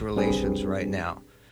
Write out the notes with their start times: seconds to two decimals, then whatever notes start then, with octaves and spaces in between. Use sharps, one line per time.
0.16 G3 C4 D4 G4 G#4 B4